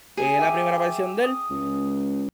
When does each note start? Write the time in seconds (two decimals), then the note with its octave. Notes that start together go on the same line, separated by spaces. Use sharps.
0.17 G#4
0.39 E5 G5 D6
1.24 D#6
1.50 C#2